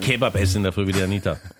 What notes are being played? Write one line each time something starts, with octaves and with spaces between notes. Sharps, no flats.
F#2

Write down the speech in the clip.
Kebab essen in der Früh wie die Anita.